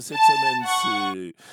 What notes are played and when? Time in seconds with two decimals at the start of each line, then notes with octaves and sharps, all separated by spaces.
0.14 A5
0.63 F#5 C#6